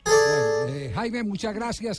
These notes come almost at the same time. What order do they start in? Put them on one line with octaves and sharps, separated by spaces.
G#4 A4 D5